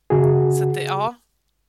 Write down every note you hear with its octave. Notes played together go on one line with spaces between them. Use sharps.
C#3 F#4 G#4